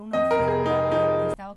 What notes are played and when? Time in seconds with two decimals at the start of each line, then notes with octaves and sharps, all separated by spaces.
0.13 F2 D#5
0.31 A#4
0.39 F1
0.48 G#4
0.66 G#3 D#4
0.91 F3 D#4